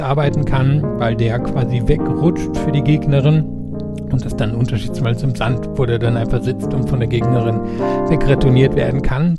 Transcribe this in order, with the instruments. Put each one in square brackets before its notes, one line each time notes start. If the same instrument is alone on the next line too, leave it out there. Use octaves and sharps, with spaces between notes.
[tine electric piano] G#1 G#2 F3
C2 A#2 G#3
G#2 D#3 G3 C4
F2 D#3 A#3 D#4 G4
D2 D3 G3 A#3 D#4
F2 D3 G#3 C4
F2 D3 G#3
C2 A#2 G#3 C4
A#2 F3 G#3
D#2 D#3 G#3
G#2 G3 C4
D2 D3 G#3
G#2 G3 A#3 F4
C3 G3 D4 F4
D2 D3 F3 G#3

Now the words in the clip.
arbeiten kann, weil der quasi wegrutscht für die Gegnerin. Und das dann ein Unterschied zum Sand, wo der dann einfach sitzt und von der Gegnerin wegretourniert werden kann.